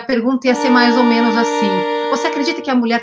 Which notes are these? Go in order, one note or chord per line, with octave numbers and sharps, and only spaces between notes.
D4 A#4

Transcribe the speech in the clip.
pergunta ia ser mais ou menos assim: Você acredita que a mulher